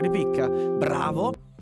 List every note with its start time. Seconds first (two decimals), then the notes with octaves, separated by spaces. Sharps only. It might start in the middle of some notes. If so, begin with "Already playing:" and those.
Already playing: F3 C4 G4
1.03 A2 F3